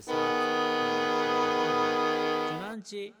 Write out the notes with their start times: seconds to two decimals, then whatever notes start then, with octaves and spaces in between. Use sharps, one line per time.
0.09 D#3 B3 G#4